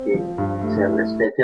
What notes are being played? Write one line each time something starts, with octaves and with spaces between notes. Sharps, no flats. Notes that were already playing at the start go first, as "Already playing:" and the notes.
Already playing: C4
F3
G2
A3
E4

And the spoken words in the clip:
que se respete